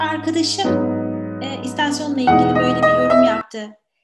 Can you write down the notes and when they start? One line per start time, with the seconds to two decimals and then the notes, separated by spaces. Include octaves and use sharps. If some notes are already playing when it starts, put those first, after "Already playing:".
Already playing: G#2
0.64 G#2 F#3 B3 D#4
2.27 E2 B2 G#3 D#4 F#5
2.55 D#5
2.82 D#5
3.10 E5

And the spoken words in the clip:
arkadaşım e, istasyonla ilgili böyle bir yorum yaptı.